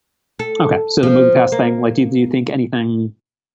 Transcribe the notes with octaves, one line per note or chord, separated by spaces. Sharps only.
A4
F3
A#3